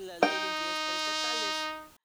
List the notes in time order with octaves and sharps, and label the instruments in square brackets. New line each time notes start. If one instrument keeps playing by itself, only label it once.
[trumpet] D#4 [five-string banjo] G5